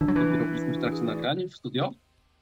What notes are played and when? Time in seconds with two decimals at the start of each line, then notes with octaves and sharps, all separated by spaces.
0.01 E3 D4
0.08 F#3
0.16 E3 B4
0.31 D4
0.47 D4
0.61 D4
0.77 F#4
0.92 G#4
1.08 D5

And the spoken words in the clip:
Dopiero byliśmy w trakcie nagrania w studio,